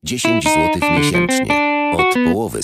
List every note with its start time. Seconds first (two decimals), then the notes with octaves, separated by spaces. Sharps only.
0.25 E4
0.46 D#4
0.82 D4
0.97 D3
1.15 F3
1.29 C4
1.50 D4
1.99 F#4
2.15 B3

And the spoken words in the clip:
10 zł miesięcznie. Od połowy